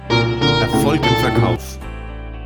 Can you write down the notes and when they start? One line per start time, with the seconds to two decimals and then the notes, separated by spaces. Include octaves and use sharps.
0.11 A#2 A#4
0.42 A#2 D3 A#4
0.73 A2 C#3
1.03 A#2 A4
1.25 A2
1.35 A#2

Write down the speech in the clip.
Erfolg im Verkauf.